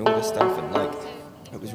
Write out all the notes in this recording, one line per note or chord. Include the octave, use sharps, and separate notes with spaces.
A3
F#3
D3